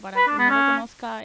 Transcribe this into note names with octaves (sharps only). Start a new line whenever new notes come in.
B4
D4
B3
C#4